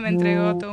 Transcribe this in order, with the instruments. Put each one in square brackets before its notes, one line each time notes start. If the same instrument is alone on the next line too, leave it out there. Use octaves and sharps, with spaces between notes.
[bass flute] F3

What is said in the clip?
me entregó todo